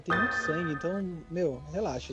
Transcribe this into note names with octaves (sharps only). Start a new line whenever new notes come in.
D#6 G6 A6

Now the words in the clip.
Tem muito sangue, então, meu, relaxa.